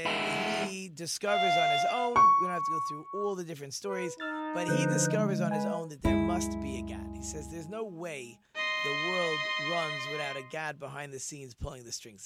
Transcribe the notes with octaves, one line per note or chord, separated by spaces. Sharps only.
G#3 E4
F5
C#6
B4
D#4 E6 F6 A6
D3 F3 B4 C5
G#3
B4 G#5
C#2 F#2 G#3 E4
D#5 C6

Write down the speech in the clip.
he discovers on his own, we don't have to go through all the different stories, but he discovers on his own that there must be a God. He says there's no way the world runs without a God behind the scenes pulling the strings.